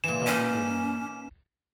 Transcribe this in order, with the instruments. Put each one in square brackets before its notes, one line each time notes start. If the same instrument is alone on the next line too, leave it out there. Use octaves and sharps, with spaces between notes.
[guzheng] A#2 E3 [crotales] E7
[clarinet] A#3 [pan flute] C#4 [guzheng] D#4